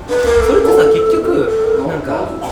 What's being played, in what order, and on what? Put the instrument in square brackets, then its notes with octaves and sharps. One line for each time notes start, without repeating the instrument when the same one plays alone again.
[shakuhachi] B4
A#4
A4
A4
A#4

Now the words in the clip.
それってさ結局なんか